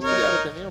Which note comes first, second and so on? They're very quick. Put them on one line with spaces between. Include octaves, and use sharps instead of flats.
C#5 A#4 D#4